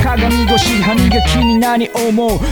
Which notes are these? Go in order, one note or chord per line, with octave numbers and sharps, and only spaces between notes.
G2
A#4
G5
F4
C5
F#3
F#5
D#3
A#5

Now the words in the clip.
鏡越し歯磨きに何思う？